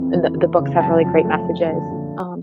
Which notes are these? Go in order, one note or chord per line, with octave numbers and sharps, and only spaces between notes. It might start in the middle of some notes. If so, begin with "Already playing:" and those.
Already playing: F2 E3
E3
E3
C#3
F#2 G5 A5
F3
A3
A3
D3
D3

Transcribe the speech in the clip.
And the, the books have really great messages. Um,